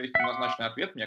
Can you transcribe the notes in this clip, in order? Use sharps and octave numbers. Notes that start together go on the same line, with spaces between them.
E5 F#5 C6 D6